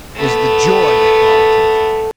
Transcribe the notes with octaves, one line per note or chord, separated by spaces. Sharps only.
A3 B3